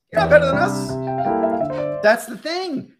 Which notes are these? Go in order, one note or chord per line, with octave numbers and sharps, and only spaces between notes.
E2 E5
C3 G3 D4
C3
G5
F5
G3 A#3 E4 A4 G5
E5
F5
D3 E5
C5
D5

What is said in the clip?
You're not better than us. That's the thing.